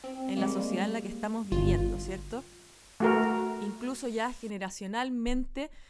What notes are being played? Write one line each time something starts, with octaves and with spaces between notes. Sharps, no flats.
C4
G3 G#3 A#3
G1 F4
A3 F#4 A#4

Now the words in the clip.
en la sociedad en la que estamos viviendo, ¿cierto? Incluso ya generacionalmente